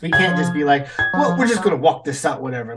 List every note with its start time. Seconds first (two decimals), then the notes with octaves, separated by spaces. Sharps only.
0.13 C#3 G#6
0.27 F3
0.99 G#6
1.13 F#3
1.28 F3
1.42 A#3
1.57 F#3